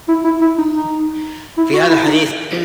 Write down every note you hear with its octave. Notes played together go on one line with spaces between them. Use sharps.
E4
E4
E4
D#4
D#4
E4
F#4
E4
D#4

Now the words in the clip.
في هذا الحديث